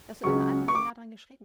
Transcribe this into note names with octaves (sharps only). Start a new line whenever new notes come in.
C#2 C#3 F#3 C#6
C#6
D6